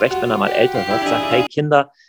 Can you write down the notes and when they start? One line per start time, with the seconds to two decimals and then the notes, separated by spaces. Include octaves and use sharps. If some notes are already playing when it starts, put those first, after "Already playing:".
Already playing: F4
0.11 F#4
0.43 G4
0.75 F4 G4
0.91 E4
1.02 D4
1.06 D#4 G#4
1.22 D4
1.31 F4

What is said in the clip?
recht, wenn er mal älter wird, sagt, hey, Kinder